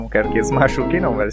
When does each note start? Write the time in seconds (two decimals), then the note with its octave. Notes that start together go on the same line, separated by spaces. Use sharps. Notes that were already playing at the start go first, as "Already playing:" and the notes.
0.14 G5
0.24 C3 E3 G#3 C4 G#4 G#5
0.52 A#4 A#5
0.80 C3 E3 G#3 C4 E4 E5
0.99 G3 G4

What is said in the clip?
Não quero que eles machuquem não, velho.